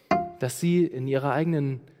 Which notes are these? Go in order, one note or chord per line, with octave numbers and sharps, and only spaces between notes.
F4